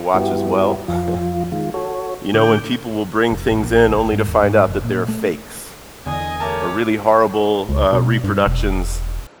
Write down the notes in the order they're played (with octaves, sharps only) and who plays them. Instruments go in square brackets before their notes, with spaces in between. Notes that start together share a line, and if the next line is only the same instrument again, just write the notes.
[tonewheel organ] G2 B3 E4 F#4 G4
F2 F3 F4
D#3 G#3 F4
F#4 A4 C#5
A2 D3 A3 D6 G6
[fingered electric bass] F1
A1
A#1
G1
G#2
D#1
G#2
F1
A#2
A3
[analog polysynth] E2 D3 [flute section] D#5 D#6 [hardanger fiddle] G#5
[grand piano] A3 A#4 A5 [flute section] G4 C#5 D6
[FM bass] C#2
B2
G2
E1